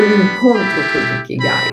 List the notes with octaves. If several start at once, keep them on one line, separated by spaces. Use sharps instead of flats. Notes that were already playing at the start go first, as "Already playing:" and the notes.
Already playing: G3 B3 D4 B5
A3 E4 G4
C4 B5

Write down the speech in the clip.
l'incontro con l'ikigai.